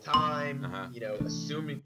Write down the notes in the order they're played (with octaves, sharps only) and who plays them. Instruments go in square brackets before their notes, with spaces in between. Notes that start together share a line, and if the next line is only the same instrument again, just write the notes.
[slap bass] C3 F3 B3 D4 [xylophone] C6
[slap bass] C3 E3 A3 D4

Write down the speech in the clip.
time. Uh-huh. You know, assuming